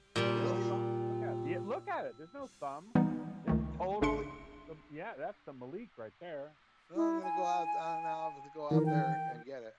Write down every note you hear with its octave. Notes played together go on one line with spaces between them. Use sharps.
A#2 G3
E3 G3 B3 D#4
C#2 D#3 A3
G#1 C#3 D4 E5 C6 C#7
E4
G#5
D#3 E3 A#4
G5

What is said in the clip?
There's really? no thumb. Look at it. Yeah, look at it. There's no thumb. It's totally. The, yeah, that's the Malik right there. Well, I'm gonna go out now. I have to go out there and get it.